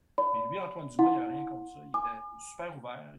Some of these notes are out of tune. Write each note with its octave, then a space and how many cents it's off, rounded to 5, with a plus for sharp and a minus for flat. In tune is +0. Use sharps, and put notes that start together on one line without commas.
D5 -35 B5 +30
E4 -5 F#5 -30 C6 +10
G#5 +0 D6 +45